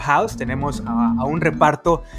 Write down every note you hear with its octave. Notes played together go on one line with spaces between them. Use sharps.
A2
A#2
F2
G1
A3
A#3
F1
D3
D#3
B3